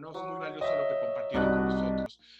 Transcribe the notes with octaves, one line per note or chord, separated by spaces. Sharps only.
F#3
C#5 D#5 E5
C2 C4 D4 D#4 F#4 D#6 F#6